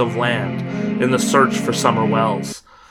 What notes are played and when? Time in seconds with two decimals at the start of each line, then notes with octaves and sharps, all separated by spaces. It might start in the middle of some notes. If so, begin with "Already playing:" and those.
Already playing: C3 F3
0.24 A3
0.66 G#3 A#3
1.08 C#3 F3 G#3